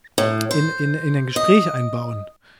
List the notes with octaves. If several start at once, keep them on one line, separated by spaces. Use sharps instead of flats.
A2
C5
D#5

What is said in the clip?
in, in, in ein Gespräch einbauen.